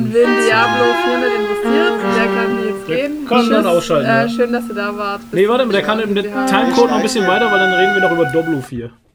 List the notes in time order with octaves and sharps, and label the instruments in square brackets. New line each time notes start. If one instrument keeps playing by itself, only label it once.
[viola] D#4 G4
F4 G#5
G#4
A#3 G#4
G3 A#3
G4
[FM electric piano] A#3 E6
[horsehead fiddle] C4
F#5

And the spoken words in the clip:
Und wen Diablo 4 nicht interessiert, der kann jetzt Der gehen. kann dann ausschalten, Äh, ja. Schön, dass ihr da wart. Bis Nee, warte mal, der kann im. Timecode noch ein bisschen weiter, weil dann reden wir noch über Doblo 4.